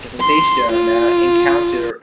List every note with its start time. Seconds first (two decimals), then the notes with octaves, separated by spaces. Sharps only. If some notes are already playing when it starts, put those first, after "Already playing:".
0.20 C6
0.72 F4